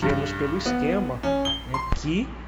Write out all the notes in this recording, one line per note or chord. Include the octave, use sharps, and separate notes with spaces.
G2
B3
C#4
G7
C6